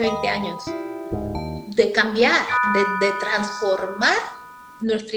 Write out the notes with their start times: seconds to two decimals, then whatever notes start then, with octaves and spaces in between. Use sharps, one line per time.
0.03 D#2 D#5 G5 B5 D#6
0.67 E4 F4 G4 D5
1.12 D1 G#2
1.35 D#2 A5
2.49 B5 D#6 F#6 A6 D7